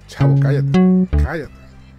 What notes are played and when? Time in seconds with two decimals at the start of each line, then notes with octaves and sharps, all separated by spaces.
0.21 C#3
0.74 F#3
1.13 D2